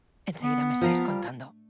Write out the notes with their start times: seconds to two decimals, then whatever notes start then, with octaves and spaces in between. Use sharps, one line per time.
0.43 B3
0.81 F3 A#4 F5
1.07 G3